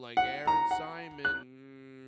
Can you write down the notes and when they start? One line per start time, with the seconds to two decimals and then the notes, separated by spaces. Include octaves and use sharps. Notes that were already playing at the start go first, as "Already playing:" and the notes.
0.17 F#5
0.47 A#5
0.71 F#5
1.25 F#6